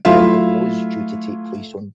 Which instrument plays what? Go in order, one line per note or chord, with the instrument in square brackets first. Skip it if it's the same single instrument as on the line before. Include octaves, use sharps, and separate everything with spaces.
[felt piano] F#3 A3 E4 F4 E5 F5